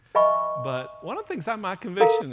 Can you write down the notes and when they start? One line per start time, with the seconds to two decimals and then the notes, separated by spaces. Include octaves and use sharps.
0.15 B4 D#5 E5 G#5 B5 C#6
2.00 A4 A#4 F5 A#5